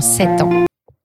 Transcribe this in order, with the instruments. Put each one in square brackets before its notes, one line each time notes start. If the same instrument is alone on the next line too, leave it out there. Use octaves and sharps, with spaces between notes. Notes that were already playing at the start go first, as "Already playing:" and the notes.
Already playing: [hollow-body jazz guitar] A#2
F3
F4